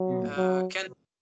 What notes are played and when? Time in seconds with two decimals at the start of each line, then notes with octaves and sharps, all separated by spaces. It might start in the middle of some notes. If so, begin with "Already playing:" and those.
Already playing: F#3
0.37 F#3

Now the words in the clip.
كان